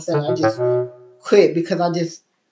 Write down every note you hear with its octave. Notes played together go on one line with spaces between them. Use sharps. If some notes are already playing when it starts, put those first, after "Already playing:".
D3
B2
A2
B2